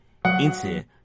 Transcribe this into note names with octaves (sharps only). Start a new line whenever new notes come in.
F#3 F#5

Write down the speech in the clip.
因此，